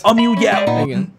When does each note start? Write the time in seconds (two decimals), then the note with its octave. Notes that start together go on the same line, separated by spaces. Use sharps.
0.18 E5 B5
0.37 C#4
0.52 G3 G#3 G4 G#4
0.67 A#2 B3 D#4